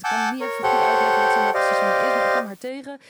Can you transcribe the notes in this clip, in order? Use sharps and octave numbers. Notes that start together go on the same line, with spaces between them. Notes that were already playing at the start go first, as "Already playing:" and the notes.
F#5 G#5 A5 D6 E6 G6
A#4 C#5
G4 A4 C5 C#5 F#5 G5
G4 C5 D5 D#5 F5